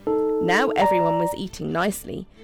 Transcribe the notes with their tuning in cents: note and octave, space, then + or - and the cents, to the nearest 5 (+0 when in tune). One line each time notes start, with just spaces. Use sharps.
D#4 +0 A4 +0
D5 +0 A#5 +0